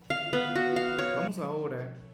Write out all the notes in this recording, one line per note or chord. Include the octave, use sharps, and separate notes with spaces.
F5
B3
F#4
F5
C#5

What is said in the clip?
Vamos ahora